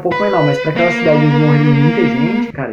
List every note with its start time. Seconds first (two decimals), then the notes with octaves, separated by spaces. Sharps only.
0.12 B4
0.76 A#3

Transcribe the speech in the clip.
pouco menor, mas pra aquela cidade onde morreu muita gente, cara,